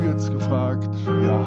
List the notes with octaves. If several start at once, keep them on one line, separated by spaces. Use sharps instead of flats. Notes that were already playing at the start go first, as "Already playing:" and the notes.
Already playing: G#2 F3 G#3 G#4
G#2 F3 G#3
G#2 F3 G#3 G4
G#4